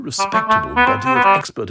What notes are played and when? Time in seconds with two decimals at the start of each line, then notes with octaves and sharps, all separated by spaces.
0.19 G3
0.34 A3
0.48 A3
0.76 B3
0.86 C4
1.05 C4
1.15 B3
1.24 G3